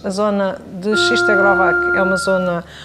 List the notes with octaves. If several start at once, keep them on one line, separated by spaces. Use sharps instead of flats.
F4 F6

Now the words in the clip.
A zona de xisto e grauvaque é uma zona